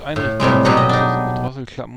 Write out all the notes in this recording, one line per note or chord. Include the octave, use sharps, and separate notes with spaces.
A2
A2 C3 G3 G#3
B2 F#3 B3 G4 G#4
D#5
D4 D#4